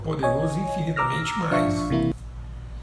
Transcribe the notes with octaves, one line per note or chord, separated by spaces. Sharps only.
C#5 D#5 G#5
A#5 D6 E6 F6 A#6
F3 D4 E5 F5 C#6
C3 E3 A#3 E4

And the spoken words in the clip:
poderoso infinitamente mais.